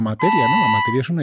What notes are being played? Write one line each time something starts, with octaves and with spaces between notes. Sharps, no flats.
A5 B5